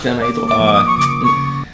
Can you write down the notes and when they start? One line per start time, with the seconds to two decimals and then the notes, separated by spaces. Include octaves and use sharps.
0.21 A#3 D6
0.48 D6
0.60 F3
0.66 D6
0.73 D#6
0.87 C#6
0.98 C#3 D6
1.24 C#6
1.36 C#3